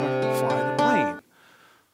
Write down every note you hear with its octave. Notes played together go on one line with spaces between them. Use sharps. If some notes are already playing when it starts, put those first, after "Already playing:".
Already playing: C3 D4
A3
D4
D4